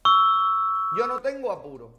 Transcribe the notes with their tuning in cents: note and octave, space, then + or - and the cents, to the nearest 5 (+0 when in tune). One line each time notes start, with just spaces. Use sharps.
C#6 +25 E6 +0